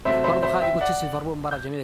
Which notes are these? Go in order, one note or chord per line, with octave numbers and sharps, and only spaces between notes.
C3 F#3 A3 C5 E5
C5 E5
C5 E5
E5 G5
D5 F#5
G6